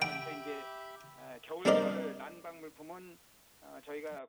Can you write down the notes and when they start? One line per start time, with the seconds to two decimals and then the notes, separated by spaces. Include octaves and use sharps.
0.02 G4 E5 G5 B5
1.65 G3 C4 D4 A#4 D5 D#5